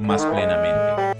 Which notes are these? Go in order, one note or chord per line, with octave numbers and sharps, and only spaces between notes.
D3
D#3
E3
G#3
G3